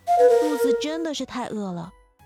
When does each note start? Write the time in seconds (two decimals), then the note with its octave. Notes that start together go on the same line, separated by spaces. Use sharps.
0.08 F5
0.19 B4
0.29 A#4